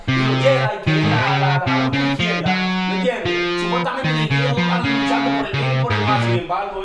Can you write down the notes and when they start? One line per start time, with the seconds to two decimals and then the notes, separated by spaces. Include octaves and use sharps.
0.08 C3
0.87 D#3
1.03 G#2
1.11 A#2
1.19 C3
1.27 C#3
1.67 C3
1.93 C#3
2.20 F3
2.46 F#3
3.25 F3
4.04 D#3
4.30 C#3
4.57 F3
4.84 C#3
5.54 C#3
5.63 C3
5.90 G#2
6.07 C3
6.15 A#2